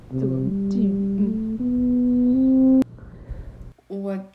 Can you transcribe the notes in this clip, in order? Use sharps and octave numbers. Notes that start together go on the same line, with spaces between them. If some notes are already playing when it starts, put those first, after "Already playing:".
C3
G3
A3
B3
C4